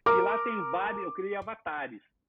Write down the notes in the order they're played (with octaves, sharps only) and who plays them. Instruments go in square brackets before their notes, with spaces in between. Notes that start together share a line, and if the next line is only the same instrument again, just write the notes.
[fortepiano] A#4 [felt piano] D6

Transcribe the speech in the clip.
E lá tem vários, eu criei avatares